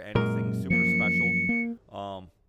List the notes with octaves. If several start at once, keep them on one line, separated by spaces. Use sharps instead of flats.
F#2 A#2 G#3 A#4
F3 A#3 C#7
A#3